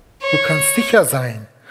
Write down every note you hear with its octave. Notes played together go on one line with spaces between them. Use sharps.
C#5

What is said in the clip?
Du kannst sicher sein.